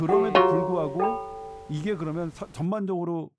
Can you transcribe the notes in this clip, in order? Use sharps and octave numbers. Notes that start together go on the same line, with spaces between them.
G4 A4 F#5
F#3 F4 C#5 A#5
A4 G5 B5